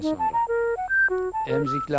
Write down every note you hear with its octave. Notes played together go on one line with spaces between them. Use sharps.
D#4
A5
A#5
A#4
F#5
G6
F#4
A5
A#4
E6